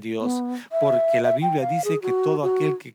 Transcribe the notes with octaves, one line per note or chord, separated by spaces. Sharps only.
B3
E5
E5
G5
F5
G#4
F#4
F#4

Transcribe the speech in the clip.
Dios, porque la Biblia dice que todo aquel que